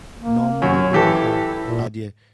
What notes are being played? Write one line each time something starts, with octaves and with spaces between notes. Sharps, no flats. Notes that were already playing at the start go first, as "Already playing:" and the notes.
A#3
F#2 C#5
E3 E4 G4 A4
A#2